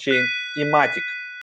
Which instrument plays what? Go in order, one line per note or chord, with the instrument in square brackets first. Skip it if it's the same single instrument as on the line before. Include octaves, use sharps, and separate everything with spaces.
[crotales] F#6 B6 D#7